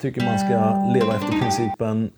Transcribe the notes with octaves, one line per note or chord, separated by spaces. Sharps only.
G3
C4
C4
D4
D#4
G4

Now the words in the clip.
tycker man ska leva efter principen